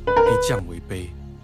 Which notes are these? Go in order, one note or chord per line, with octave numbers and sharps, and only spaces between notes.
B4
A#4
B4